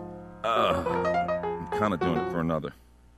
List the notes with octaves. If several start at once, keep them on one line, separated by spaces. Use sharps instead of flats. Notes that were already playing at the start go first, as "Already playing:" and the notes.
Already playing: G#2 F3
F#4
C#5
F2 F3 B4
A#4
D#5
F5
D#5
G#4
G#4
F#2 F3 F#4
F#4